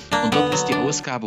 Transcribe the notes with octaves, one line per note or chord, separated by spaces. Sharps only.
A#3 D4
D3 B3
F#3
D4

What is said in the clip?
Und dort ist die Ausgabe